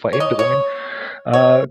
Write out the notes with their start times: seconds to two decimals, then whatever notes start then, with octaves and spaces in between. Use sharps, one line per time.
0.13 C#5
0.20 D#5
0.39 C#5
1.33 C#5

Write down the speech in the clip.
Veränderungen. Äh,